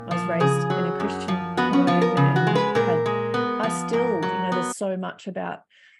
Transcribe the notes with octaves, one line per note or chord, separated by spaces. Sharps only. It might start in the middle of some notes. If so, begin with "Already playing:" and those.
Already playing: A#2
F3
C#3 G#4
F#3
F#2
F3
B3 F#4
C#4
F3 F4
A#4
C#3
F#4
G#3
B4
A#2 A#4
G#3
B3
F3
G#2 A#4
F#3
B3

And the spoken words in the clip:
I was raised in a Christian home and had, I still, you know, there's so much about,